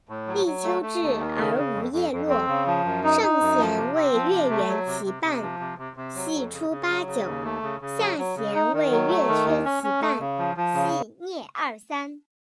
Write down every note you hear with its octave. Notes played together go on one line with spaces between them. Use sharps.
A2
F#3
F#3
A3
A3
D#2
D#3
C#3
C#3
F2
F2
F2
C4
C#3
F3
F#2
D#4
D#4
F#2
F3
C3
C4
F3
C3
A3
F#3
C3
C3
C3
F3
C3
C3
C3
F#3
F2
C#3
C#3
F#3
C#3
D#2
A3
C#3
C#3
F#3
F#3
C#3
D#4
D#3
F#3
A3
D#3
D#2
C#4
C#4
A3
C#3
F3
F3
C#3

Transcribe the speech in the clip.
立秋至而无叶落。上弦为月圆其半，系初八九；下弦为月缺其半，系廿二三。